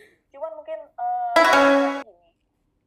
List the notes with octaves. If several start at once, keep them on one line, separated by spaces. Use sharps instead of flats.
E4
F#4
C#4